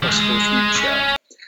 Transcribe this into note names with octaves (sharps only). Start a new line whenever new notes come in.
F3
G#3
C#4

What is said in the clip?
possible future,